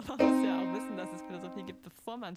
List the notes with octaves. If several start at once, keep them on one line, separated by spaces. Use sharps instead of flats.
C4 D#4